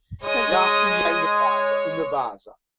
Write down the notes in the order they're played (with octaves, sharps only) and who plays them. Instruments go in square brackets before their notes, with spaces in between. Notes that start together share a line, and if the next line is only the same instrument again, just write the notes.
[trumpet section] G#3 [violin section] C#5 D#5 D#6
[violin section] C#5